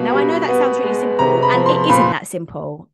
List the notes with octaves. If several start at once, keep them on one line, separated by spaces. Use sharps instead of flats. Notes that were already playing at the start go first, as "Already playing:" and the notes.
Already playing: B2 A#3
G3
B3
G#3
C3 A#5
B5
F3
C6
A#2 B5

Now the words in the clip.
Now, I know that sounds really simple, and it isn't that simple.